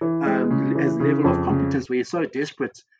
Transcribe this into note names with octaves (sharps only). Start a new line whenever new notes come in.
E3
G#3
C#3
E3
C#3
F2
C#3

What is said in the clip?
um, has level of competence where he's so desperate,